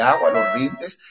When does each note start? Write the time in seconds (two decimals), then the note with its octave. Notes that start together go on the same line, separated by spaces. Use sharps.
0.01 G5
0.12 A#5
0.23 C#5
0.34 E5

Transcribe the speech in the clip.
agua, lo rindes